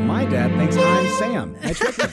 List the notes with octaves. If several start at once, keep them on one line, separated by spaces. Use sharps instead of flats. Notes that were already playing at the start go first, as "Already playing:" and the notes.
Already playing: G2 F3 A3
C5